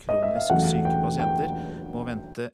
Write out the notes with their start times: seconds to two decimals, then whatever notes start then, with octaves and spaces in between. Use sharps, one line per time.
0.09 D#5
0.23 E5
0.35 F5
0.50 E2 C#3 F#3 A3 F#5
0.85 G5
1.20 G5